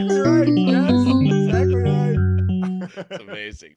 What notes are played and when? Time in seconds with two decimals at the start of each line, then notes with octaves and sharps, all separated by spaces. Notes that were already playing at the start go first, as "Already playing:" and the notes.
Already playing: G3
0.10 G4
0.25 B2 E4
0.47 D4
0.57 F#3
0.67 C4
0.89 G2 B3
1.06 B3
1.10 C4
1.21 D3 G3
1.31 G4
1.53 F#2 F#4
1.85 D3 G3
2.17 F#2
2.49 F#3